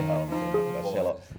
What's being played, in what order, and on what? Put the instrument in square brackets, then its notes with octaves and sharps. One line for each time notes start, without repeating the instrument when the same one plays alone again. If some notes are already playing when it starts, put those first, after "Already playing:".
Already playing: [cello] D#3
[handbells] D#5
[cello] F3 [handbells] D#4
[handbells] G#4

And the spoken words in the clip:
ihan omi rinnakkain. Siellä on,